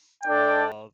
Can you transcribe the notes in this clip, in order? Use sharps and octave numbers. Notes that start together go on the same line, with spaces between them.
D4 A4 D5 G5